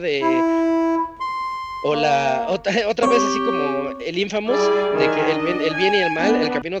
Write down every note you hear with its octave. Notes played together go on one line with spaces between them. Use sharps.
E4
C6
A#3
C4 G4 C#5
G3 E4 G#4 D5
D#3 E3 G#5
D4 D#5
G#5
B3 D4